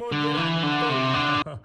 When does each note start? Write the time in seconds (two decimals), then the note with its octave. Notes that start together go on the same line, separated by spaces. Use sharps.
0.12 D3
0.37 E3
0.63 D3
0.89 C3
1.14 D3